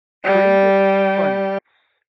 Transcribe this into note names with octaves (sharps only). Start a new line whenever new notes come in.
G3